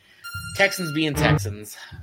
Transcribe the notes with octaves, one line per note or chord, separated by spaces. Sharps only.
F6
D#2 D3 D#3